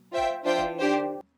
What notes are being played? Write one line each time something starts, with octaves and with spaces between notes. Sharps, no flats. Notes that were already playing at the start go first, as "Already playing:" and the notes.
F4 C5 E5 G5
D4 F4 C5 E5 G5
D4 G4 C5